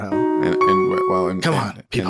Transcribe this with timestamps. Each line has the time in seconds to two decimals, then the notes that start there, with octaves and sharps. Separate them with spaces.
0.12 D#4 F#4
0.61 C#6 C#7